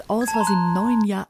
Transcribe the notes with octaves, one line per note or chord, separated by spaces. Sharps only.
G#6
A5
A#5
C6
F#6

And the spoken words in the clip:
aus, was im neuen Jahr